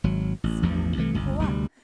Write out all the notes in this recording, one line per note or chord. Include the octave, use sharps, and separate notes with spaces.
G#1 F#3
A1
A1 E2 G2 F3
C2 E3 A3
G1 C#2
F1 D2 A#2 G3